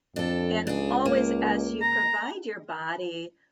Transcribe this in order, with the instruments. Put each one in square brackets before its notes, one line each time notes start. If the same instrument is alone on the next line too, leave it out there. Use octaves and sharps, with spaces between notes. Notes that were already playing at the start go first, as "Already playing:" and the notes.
[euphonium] F2 [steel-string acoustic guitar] D4 A4
[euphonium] C#2 [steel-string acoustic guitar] D4 G#4
[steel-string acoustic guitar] A#3
[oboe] A#5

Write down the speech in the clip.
And always, as you provide your body